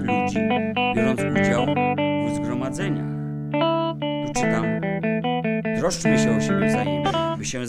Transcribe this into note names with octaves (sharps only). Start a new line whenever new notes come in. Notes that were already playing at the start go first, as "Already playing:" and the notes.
Already playing: G2 D3
B3
A3
B3
A3
B3
A3
G2 D3 G3
G3
B3
D4
B3
D4
D2 D3
D4
E4
D4
B3
E2 E3 A3
A3
G3
A3
B3
A3
A3
D2 D3 A3
G3
A3
B3
D4
G4
E4